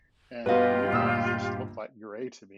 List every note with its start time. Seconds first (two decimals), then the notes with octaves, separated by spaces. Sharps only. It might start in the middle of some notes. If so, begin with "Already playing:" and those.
0.46 G2 B2 B3 F4 G4 B4 D#5 F5
0.92 D2 A#2 D#6 E6